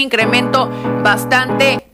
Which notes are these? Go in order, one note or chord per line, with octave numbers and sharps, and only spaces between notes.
B2 G#3 D4 G#4 B4
B2 G#3 D4 G#4 B4
B2 G#3 D4 G#4 B4